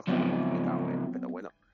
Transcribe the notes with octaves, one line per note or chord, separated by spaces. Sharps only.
C#2 F3 F#3 B3 C4